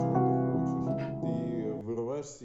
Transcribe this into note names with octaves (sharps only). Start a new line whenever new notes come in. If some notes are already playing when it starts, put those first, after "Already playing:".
Already playing: C2 C3 E3 F5
C2 F#4 F#5
C3 E3
C#2 E4 E5
C3 E3